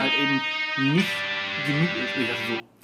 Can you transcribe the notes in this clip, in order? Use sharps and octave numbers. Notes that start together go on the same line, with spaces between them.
D#4
G3 D4